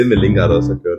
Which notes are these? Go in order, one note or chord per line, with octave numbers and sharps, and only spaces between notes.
C#2 A2 G3
C2 D4